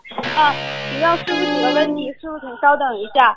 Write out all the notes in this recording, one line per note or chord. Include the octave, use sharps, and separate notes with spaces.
C#2
B2 F3 D4 G#4 G#5